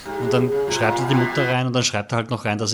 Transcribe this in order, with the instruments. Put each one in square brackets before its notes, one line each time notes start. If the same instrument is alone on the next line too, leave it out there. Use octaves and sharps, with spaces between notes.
[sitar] G#2 [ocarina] G4
[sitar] A2
[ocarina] G#4
G#4
[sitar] C#3
[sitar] C3 [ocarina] F4
[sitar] A#2
B2
C3
B2
B2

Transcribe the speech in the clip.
Und dann schreibt er die Mutter rein und dann schreibt er halt noch rein, dass